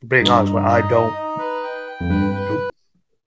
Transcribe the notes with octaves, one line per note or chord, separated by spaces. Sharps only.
G2 D#4
D#4
D#5
D#4
D#4
B4
G5
G5
F2
G2 B4
B4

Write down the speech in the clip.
Being honest, I don't. Nope.